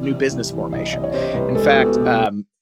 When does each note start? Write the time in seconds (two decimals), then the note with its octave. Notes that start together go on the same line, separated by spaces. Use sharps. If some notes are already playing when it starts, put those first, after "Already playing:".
Already playing: E3 D5
0.11 C3
0.31 C2
0.52 E3
0.72 C2 D#5
0.93 C3 D#5
1.04 C#5
1.14 C3 C5
1.34 C2 B4
1.55 G#3 A4
1.65 G4
1.75 B3 F#4
1.86 F#4
1.96 B2 G4